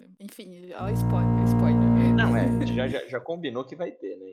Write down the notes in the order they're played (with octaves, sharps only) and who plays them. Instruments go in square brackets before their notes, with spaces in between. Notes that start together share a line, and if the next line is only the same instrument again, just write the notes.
[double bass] A#1 A#3